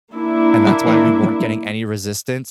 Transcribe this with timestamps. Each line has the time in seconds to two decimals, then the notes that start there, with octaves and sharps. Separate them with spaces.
0.14 A#3 D4 E4